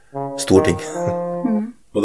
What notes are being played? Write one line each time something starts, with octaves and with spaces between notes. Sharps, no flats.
C#3
D#3
F3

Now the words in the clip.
stor ting. Og